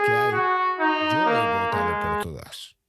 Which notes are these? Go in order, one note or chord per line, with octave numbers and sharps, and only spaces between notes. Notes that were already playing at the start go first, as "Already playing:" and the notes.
Already playing: G#4
F#4
D#4
A#3
G#3